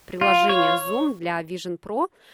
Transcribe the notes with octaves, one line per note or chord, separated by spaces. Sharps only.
F4
C#5